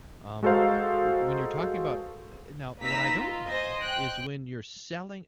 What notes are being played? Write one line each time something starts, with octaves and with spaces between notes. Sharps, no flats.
G#3 F#4 A4 A#4 C5 F5
A#3 D#4 B4 A#5 E6 B6
F4
C5 D#5 G#5
G5 F#6